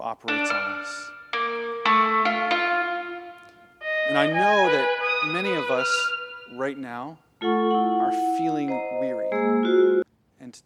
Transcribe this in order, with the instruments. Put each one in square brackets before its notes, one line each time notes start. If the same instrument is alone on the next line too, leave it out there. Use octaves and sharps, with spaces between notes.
[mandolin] D4
F6
A#3
A3
F4
F4
[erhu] D#5
G#5
B4
D#6
B4
F6
[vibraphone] A3 F4 A4 F#5 C#6
E4 F#5
C5 D#5 A#5
G#3 A#3 G#4 E6
F4 F#4 C5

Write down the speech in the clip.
operates on us. And I know that many of us right now are feeling weary and